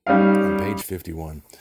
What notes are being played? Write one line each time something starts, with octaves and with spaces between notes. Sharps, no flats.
G3 C#4 D#4 F5